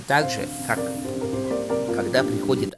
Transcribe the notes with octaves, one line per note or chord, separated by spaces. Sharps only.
C3 C5 F5
D2
C3
C3 A#4 D5
D2
G4 C5
C3
A#4
C2 G4 C5
C5
A#3 A#4 D5
C3 A#4 D5
A#3 F4 A#4
F3
D4 G4
A#3
G3 D4
G4